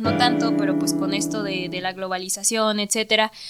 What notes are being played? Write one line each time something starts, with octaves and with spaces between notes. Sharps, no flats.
C#3 E3 G3 D4 F5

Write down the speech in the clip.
no tanto, pero pues con esto de, de la globalización, etcétera,